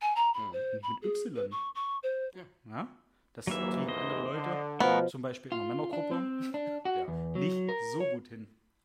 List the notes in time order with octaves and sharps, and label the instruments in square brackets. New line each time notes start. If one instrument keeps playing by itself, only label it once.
[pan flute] G#5
A#5
B5
C5
B5
G#4
B4
C#6
C#6
C5
[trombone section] D#2 G#2 E3 [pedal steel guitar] F#3 A#3 E5
[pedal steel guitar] C5 D#5
[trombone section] D3
[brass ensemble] B2 F3 [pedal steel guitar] A3 F#4 A#4 [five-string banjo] B3
[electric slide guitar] F4
D4
C4
D4
F#4
E2
F#3
A#4
C#5